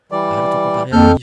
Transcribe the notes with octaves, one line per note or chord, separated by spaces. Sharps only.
E3 G3 D5
F2 A#3 A4 F6 G6